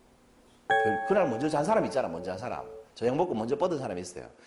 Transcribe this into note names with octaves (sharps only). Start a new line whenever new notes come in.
A4 C#5 G5 G#6